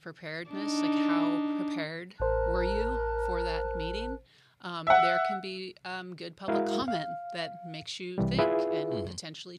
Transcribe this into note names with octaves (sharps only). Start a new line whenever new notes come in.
D4 D#4
A1 A#4 C5 A5 F#6
E5 F#5
G#3 E4 F#4 A#4 F5
F5
C2 E3 G3
E4 F4 G#4 B4 E5